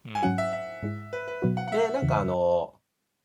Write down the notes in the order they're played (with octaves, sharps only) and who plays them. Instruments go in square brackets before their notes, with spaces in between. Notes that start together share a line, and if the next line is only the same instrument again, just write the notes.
[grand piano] G#5
[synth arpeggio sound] G#2 F#3 C#4 F#4 [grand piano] F#5
[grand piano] E5
E5
[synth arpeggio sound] G#2 G#3 E4
[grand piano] B4
B4
[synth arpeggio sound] B2 F#3 B3 F#4
[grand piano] F#5
F#5
E5
[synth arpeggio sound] E2 C#3 E3